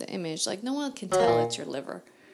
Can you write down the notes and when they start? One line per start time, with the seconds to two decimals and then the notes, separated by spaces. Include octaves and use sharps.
1.12 F#3
1.20 A#3
1.28 A#2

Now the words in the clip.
the image. Like no one can tell it's your liver,